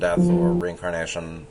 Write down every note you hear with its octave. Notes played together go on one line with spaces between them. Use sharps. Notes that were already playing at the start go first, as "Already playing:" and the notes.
F3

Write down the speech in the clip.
death, or reincarnation